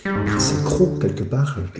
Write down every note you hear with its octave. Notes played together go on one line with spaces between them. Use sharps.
G3
G#2
G#2
C3
D3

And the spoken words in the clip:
par ses crocs quelque part,